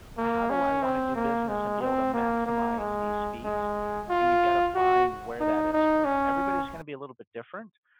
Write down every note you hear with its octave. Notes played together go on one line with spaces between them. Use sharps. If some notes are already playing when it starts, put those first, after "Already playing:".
A#3
C#4
C4
A#3
G#3
C4
A#3
A#3
G#3
G#3
F4
F#4
D#4
D#4
C#4